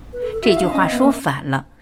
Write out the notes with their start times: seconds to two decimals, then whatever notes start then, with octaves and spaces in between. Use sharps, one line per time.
0.13 B4
0.22 A4
0.32 A4
0.42 F#4 E5
0.52 E4
0.57 D4 F5
0.71 C#4 D#5
0.81 C4
0.91 B3
1.01 A#3